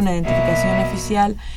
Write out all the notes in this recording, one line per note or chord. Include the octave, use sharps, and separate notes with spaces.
B2 F#3 A#3 E5